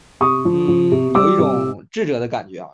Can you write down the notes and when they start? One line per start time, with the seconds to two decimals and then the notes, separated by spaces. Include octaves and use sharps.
0.21 C3 C#6 D#6
0.45 F3
0.68 F3
0.91 C3
1.15 G3 D6 E6
1.38 C3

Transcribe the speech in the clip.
嗯，有一种智者的感觉啊。